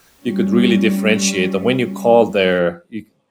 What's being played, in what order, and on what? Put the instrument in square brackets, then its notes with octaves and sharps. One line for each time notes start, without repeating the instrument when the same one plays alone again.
[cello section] G3 C#4